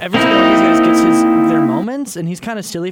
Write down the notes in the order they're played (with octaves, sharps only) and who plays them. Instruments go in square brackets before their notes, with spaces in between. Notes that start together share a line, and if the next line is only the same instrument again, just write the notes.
[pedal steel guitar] A#3 C4 D#4 E4